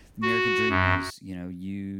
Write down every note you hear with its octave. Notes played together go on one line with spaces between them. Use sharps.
F#4
F#2